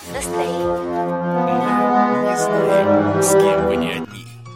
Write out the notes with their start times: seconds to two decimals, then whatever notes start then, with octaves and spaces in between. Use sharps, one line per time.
0.01 F2
0.17 F2
0.31 F3
0.46 F3
0.60 F2
0.75 F2
0.89 F3
1.05 F3
1.19 F3
1.34 B3
1.48 B3
1.63 G#3
1.79 B3
1.92 G#3
2.07 G#3
2.22 G#3
2.37 E3
2.52 G3
2.66 G3
2.81 G#2
2.96 E3
3.10 G3
3.24 G3
3.40 E3
3.55 E2
3.69 E2